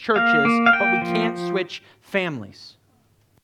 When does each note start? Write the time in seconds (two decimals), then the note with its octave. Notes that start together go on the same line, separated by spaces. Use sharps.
0.16 A#3 F5
0.45 A#3
0.66 F5
0.73 A#3 G5
1.02 F3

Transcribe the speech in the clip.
churches, but we can't switch families.